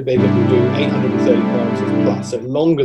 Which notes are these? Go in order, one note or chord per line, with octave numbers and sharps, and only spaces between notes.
G#2 C3 G3 A3 D4 E4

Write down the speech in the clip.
big, it will do 830 kilometers plus, so longer